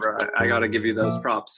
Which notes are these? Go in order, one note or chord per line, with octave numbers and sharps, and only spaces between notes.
G#4
G2 G3 A#4 F#6
A#2 F3 E5 D6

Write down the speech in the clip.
Barbara. I got to give you those props.